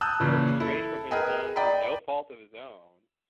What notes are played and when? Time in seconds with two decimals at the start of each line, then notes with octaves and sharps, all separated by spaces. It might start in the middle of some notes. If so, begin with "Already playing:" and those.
0.01 A5 D#6 E6 F#6 G6
0.20 A#2 C#3 E3
0.60 E4 A4
1.11 G#4 A#4 B4 D#5 G5 G#5
1.56 D5 D#5 G5 A#5 B5